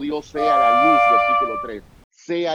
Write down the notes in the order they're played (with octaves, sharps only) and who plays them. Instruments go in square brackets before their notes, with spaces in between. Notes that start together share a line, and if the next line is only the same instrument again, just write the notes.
[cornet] D5 [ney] F5